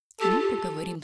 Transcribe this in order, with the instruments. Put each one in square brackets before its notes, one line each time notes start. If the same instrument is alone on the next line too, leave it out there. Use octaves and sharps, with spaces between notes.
[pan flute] G4 [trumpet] A4
[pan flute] F4
G4